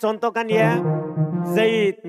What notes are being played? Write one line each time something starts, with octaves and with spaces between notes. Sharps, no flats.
F3
D#3
F3
D#3
D#3
F3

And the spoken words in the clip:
contohkan ya. Zaid